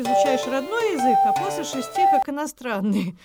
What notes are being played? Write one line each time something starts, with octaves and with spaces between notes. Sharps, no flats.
G3
A4
F4
A4
G5
D3
E5
G4